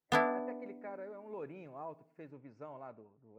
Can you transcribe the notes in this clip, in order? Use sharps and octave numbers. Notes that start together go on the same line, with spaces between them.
B3 D4 E4